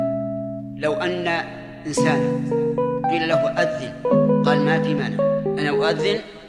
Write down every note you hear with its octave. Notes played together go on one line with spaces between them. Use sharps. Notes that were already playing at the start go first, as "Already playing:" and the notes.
Already playing: B2 G#3 C#4 E5
D#5
C#3 E3 A#3 C#4 B4
A#4
B4
G5
E5
D#5
B4
D#3 G#3 B3 C#5
B4
B4
C#5
G4
G#4
A#4